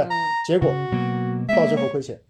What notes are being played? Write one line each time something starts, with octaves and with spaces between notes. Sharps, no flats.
A#5
C#3 F#4
B2 F#3 A#3
G#3 A#3 E5
C#5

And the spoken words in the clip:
嗯结果到最后亏钱。